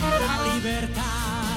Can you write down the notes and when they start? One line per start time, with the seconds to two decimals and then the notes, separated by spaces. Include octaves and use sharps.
0.02 D#4
0.10 D#5
0.19 B4
0.28 C#4
0.37 D4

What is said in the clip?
la libertà